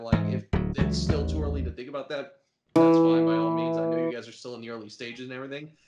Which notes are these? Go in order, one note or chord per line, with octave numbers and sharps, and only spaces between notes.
G#2 E3 G#3
D1 D2 F#3
C#2 E3 F#3 G#3
A1 D#2
E3